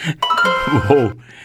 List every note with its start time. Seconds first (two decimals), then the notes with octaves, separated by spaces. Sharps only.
0.22 B5
0.30 E6
0.38 F6
0.45 C5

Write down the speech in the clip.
wo,